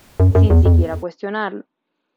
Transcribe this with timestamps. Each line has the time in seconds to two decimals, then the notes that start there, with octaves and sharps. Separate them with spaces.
0.20 F#2
0.35 F#2
0.50 E2
0.66 F2
0.74 E2